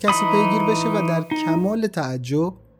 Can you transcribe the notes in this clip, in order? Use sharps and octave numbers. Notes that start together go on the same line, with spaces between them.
E3 D#4 B5 D#6
D#4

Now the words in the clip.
کسی پیگیر بشه و در کمال تعجب